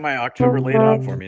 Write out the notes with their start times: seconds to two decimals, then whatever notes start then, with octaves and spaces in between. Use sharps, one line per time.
0.40 C3 B3
0.73 A3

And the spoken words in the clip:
my October laid out for me